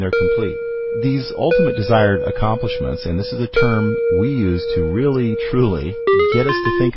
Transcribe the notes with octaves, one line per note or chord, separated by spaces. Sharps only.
A#4
B4
A#4
G4
G#4
A4
F4
F4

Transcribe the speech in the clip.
they're complete? These ultimate desired accomplishments, and this is a term we use to really, truly get us to think